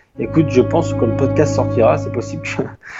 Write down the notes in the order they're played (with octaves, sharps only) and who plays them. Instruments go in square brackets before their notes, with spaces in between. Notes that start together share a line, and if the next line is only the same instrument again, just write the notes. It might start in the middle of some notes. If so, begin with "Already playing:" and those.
[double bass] G#1 C#4